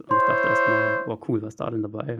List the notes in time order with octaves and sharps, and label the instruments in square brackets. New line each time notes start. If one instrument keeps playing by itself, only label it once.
[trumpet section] E4 C5 C#5 [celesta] C6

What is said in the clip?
Und ich dachte erstmal, oh cool, was ist da denn dabei?